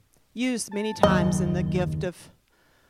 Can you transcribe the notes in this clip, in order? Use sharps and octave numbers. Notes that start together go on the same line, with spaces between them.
A5 A6
F#1 D#2 F#3 D#5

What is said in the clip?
used many times in the gift of